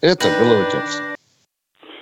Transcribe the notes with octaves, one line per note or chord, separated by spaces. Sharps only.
D#3 D4 B4 G5 G6 A#6